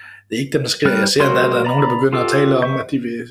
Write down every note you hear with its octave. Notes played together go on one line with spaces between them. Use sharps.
G3 A#4 F6 F#6
F#3 G#3 F#4 A#4 C6
D5 A#5 B5
F4 G4 A4
E5 C#6 G6